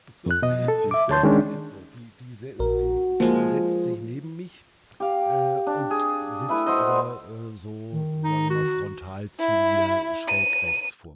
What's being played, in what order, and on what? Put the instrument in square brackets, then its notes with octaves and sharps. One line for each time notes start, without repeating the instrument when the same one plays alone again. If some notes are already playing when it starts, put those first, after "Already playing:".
[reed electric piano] F2 F#6
B2 D#5
A4
E5 D6
D2 C#5 A5 C6 G6
D#3 G#3 C#4 D4
[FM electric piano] A#1 A#4 [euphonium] F#4
[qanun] F3 G#3 [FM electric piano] A#3
[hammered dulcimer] G4 F5
D4
G#4
A3 E4 B4 E5
F#4 C5 D#5
[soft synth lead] D#3
[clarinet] D#4
F#4
[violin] E4
D#7